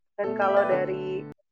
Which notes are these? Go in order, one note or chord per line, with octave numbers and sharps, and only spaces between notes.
B2 A3 A4
G5
E5
D5
B4
D3 A3 A4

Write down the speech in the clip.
Dan kalau dari